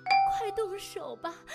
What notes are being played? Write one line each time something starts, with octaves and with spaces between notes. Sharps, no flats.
F#5 G5